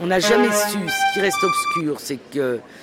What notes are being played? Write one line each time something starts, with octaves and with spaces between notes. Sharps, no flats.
G#3
G5
D6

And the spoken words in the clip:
On n'a jamais su, ce qui reste obscur, c'est que,